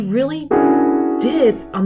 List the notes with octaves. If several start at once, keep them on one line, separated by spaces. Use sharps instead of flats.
C#4 D4 E4 F#4 G#4 A#4